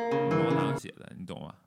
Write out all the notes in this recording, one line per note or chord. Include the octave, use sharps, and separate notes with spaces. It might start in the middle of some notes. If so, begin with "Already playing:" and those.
Already playing: A#3
C#3
E3
C#3